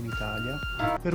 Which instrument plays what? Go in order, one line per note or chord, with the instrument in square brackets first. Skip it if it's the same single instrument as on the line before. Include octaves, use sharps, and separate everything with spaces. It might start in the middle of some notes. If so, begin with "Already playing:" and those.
[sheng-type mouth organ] F6
[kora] D#3 A#3 E4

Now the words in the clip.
in Italia per